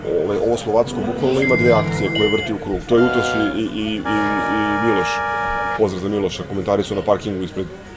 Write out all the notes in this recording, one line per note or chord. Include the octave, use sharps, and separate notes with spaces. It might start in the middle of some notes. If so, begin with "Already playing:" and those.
C#3 B3
G#1 D3 E3 C7
F#7
B2 F5
A#4 D5 G#5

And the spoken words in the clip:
ovo, ovo Slovacko bukvalno ima dve akcije koje vrti u krug. To je Utoš i, i, i, i, i Miloš. Pozdrav za Miloša, komentari su na parkingu ispred,